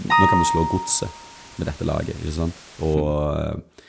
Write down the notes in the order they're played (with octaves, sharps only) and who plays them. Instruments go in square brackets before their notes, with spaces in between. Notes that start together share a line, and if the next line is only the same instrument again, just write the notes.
[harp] A#5 D#6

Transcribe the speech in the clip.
nå kan vi slå godset med dette laget, ikke sant? Og, Mm.